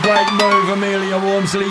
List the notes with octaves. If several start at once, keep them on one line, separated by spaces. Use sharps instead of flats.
D#5
A5
D6
B5
C#6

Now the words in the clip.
Great move, Amelia Walmsley.